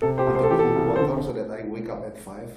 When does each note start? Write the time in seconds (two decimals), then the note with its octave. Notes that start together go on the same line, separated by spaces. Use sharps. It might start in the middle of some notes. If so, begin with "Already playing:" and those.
0.02 C3 A4
0.18 G4 C5
0.27 C2
0.35 C5
0.43 A4
0.50 E3 G4
0.59 A4
0.76 C2
0.96 C5
1.00 D3 A4